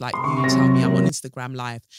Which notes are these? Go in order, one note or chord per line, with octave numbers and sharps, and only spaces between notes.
C6
C3 C#6
F#3 C4 A#6
C3
F#3 A#3